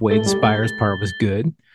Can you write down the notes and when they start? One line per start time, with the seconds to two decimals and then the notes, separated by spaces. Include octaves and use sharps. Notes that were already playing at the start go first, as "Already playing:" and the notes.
0.10 A3 A6 G7
0.26 G3
0.42 A3 A6 G7